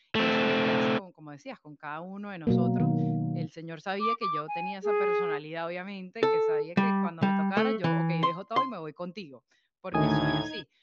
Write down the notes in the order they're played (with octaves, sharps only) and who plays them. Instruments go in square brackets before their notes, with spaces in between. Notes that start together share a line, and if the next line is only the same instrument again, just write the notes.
[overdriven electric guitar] A3 C4
[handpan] B2 F#3 A#3
D#3
[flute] D6
D6
G#5
G#4
[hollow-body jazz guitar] A4
G3
G3
A3
E3
C6
C6
[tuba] D2 [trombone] A2 [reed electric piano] D#3 G#5 D#6 [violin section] D#4 G#6